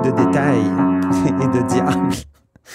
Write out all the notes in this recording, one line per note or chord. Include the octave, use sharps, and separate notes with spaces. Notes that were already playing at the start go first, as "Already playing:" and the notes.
Already playing: F#2 F3 A3
F#2
F#2
F#2
F#2
C4
F#3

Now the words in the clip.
de détails hein, et de diables